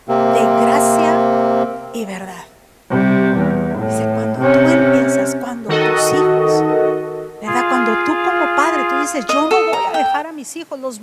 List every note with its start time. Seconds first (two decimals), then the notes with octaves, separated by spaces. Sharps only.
0.08 C3 A#3 C4
2.90 C3 G3
3.37 E2
3.78 A2
4.38 C3 C#4
5.68 D#3 F#4 A4 D#5
7.47 F4 G#4 F5
9.29 D#5
9.51 A4
9.73 A#5
9.94 G5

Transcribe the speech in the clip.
de gracia y verdad. Dice, cuando tú empiezas, cuando tus hijos, ¿verdad? Cuando tú como padre, tú dices, yo no voy a dejar a mis hijos, los